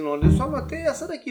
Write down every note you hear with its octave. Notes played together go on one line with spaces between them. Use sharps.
F1 D#2 D#3 G3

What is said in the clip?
Londres? Eu só notei essa daqui.